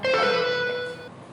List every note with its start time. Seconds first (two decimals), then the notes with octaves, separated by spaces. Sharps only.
0.05 C5
0.14 A4
0.23 B4